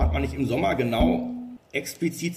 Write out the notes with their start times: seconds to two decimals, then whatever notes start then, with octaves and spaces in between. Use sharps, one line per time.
0.01 D#2
1.00 B3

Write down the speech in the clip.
hat man nicht im Sommer genau explizit